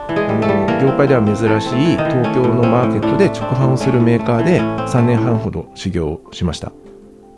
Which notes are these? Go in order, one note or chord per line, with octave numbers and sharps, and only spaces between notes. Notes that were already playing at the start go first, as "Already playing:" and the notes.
Already playing: D4
E3
G#3 G#4
G3
A3 A4
G3
E3 A#3 A#4
C4
C4
C4
E3 A3 A4
C4
A3 A4
E3
D#3 D#4
E3
A3 C#4
A2
C4 C#4
A2
A2 D4
A3
C4 D4
A2
A3 C#4
A2
A3
E3
A2 C#4
C4
A3
A2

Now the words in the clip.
あの業界では珍しい東京のマーケットで直販をするメーカーで3年半ほど修行をしました